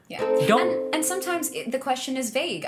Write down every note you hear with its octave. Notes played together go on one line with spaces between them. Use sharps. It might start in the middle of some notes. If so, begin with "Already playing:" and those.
C4 D#4 A4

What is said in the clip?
Yeah. Don't. And, and sometimes it, the question is vague.